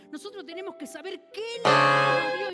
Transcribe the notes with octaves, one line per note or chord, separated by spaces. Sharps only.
C#3 A3 D4 C5 G#5